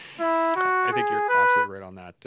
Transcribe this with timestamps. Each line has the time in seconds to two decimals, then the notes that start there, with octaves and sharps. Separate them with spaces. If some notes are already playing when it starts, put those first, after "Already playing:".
0.20 E4
0.56 F#4
0.92 G#4
1.29 B4